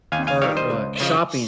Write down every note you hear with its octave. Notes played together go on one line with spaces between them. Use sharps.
D#2 F5 G#5
F5 G#5
D#3 G3 C#5 F5
C5 D#5
C#2
C#3 F3